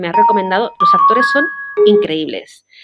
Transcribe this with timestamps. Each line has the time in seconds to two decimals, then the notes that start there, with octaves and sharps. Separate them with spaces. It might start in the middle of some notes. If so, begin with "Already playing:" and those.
0.14 A#5
0.80 D6
0.98 C#6
1.20 G#6
1.77 G#4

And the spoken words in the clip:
me ha recomendado, los actores son increíbles